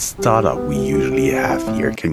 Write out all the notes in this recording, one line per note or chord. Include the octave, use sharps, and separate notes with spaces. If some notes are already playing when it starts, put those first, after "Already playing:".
G3
G3
B3
C3
G3
C3
C4
E4
A2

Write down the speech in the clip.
startup we usually have here. Can